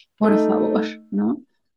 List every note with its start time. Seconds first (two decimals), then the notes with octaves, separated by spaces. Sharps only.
0.24 A3 D#4